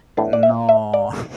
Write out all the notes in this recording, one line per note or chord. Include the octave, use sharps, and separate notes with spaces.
A2 E3 B3 D4
D5
E5
E5
D5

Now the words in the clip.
no...